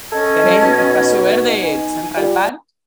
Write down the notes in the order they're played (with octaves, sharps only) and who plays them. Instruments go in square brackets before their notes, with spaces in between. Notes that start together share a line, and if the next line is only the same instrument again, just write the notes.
[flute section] C#4 D#5 G#6 [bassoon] A4
[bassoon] B2 [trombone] D#4
[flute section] G#5
[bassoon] G3 [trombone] F4